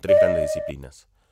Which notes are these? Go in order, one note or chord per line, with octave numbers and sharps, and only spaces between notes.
D5
D#5